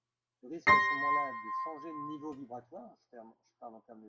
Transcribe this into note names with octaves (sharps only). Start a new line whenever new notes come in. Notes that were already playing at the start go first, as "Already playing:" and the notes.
C6 A#6 C7